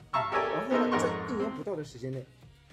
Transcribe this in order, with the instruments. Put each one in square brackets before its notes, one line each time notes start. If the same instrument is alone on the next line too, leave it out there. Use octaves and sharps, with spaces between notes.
[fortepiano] E5 F5 A5 A#5 C#6 E6
G4 A4 A#4 C#5 D5 G#5
B3 C#4 D#4 A4 A#4 C5
F2 G#2 A#4 F#5 C6 C#6
C4